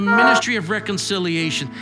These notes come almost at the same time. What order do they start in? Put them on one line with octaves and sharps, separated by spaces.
A#4 A#3 F#4 A3